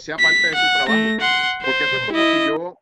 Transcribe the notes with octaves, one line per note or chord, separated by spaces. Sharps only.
B6
F#5
A3 A#6
F#5 C6
C5
E4 D#5